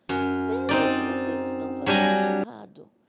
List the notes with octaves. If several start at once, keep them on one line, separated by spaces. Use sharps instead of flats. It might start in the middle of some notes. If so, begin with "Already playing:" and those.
F#2
C4 D#4 D5
F#3 G3 D4 G#5 A#5